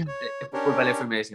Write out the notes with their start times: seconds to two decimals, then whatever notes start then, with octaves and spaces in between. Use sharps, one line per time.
0.07 C#5
0.53 C#4 D4 G4 A#4 C#5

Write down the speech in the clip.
eh, es por culpa del FMS.